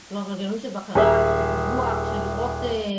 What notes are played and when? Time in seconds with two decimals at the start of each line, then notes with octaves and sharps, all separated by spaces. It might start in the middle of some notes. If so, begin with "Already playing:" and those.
0.95 D#1 G#4 E5